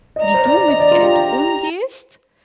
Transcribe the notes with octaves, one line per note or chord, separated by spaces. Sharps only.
D#5
D5 A#5
C5
D5
D5
D#5
D5
F4
G4